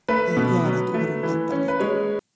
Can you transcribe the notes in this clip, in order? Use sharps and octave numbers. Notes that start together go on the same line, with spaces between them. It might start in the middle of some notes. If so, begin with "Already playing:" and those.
A3 B4
B2
F#3
A3
E3
C#4
B4
G#3 C#5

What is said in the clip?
eh, gör att oron lättar lite.